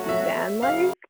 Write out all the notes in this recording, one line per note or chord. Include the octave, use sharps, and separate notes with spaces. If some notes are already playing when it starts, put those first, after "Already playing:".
Already playing: F#3 A3 C#4 F#4
E5
F#2 C#3 F5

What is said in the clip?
van life,